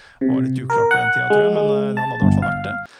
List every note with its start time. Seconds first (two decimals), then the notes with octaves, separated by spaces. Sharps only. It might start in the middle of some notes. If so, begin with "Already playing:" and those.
0.21 C3
0.70 A#4
0.91 F#5
1.30 G#3
1.56 G#3
1.97 A5
2.22 G1
2.42 F5